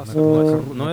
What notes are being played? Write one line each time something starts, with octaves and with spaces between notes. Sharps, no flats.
D#3